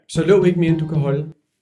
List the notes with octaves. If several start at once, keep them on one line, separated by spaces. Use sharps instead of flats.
D#3 F3
E3 F#3
D#3 F3
D3 E3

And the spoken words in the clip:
Så lov ikke mere, end du kan holde.